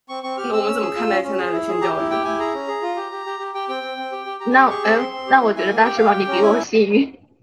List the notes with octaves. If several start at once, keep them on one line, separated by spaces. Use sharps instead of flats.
C4 C#6
C4 C#6
G4 F6
C4 E6
C#4
G#4
F4
C#4
C#4
G#4
E4
G#4
G4 A#5
E4
G4 G5
E4 G#5
G#4 A#5
C#4
G#4
F4
G4
G4
G4
G4
G4 G5
C4 G5
C4
C4
G4
G4
G4 A#5
G#5
G4
G#4 C#6
C4 E6
C4 C6
C4
G4
E4
E4 G#5
A#3
G4 G5
G4 F5
G4 G5
C#4 A#5
E4 G#5